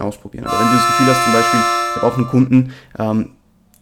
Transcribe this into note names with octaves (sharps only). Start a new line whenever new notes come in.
F4 D5 E6